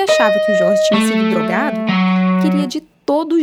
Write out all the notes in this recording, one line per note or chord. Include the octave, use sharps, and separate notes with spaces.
D#5
A3
F#3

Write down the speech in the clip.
achava que o Jorge tinha sido drogado, queria de todo